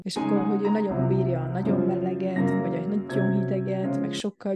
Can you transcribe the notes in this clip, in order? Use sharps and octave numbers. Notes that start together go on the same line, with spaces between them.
C#3 G#3 D#4 G#5
F#5
G#5
A#5
C2 C3 F3
F#2 C#3 F3
F#2 C#3 F#3 A#3 A#6
C3 F#3 C#4 G#6
C#3 F3 G#3 C#4 F4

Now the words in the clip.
És akkor, hogy ő nagyon bírja a nagyon meleget, vagy a nagyon hideget, meg sokkal